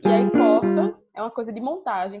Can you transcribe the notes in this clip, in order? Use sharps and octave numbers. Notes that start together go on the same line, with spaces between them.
G3 F4 G#4
A#3 D4 F4
G3 F4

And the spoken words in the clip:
E aí corta, é uma coisa de montagem.